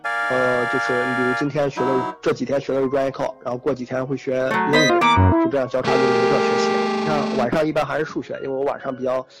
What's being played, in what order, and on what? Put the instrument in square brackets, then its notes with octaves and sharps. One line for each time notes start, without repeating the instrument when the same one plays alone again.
[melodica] A#4 D5 F5 G#5
F#3 D#4 E4
[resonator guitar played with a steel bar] F#3 A3
[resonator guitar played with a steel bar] B3 C5 D#5 [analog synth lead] B6
[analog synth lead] F4
[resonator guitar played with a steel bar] E3 A#3 B3 [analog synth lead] D6
[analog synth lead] F#2
E4
[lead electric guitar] A3 G#4 [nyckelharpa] G4 [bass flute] A#4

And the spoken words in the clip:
呃就是你比如今天学的这几天学的是专业课，然后过几天会学英语。就这样交叉轮流着学习，像晚上一般还是数学，因为我晚上比较